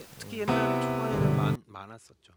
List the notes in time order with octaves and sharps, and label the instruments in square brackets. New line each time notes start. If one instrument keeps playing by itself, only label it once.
[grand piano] C3 B3 E4
[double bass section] B1 G2 D3